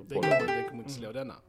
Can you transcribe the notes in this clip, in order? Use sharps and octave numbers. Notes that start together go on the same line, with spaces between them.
G4
E5
A4
G4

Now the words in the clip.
Den kommer, om. den kommer inte slå denna.